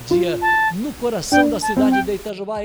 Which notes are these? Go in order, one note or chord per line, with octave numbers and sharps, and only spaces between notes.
F4
A5
D4 G5
A5
C4
G5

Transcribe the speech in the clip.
dia, no coração da cidade de Itajubá.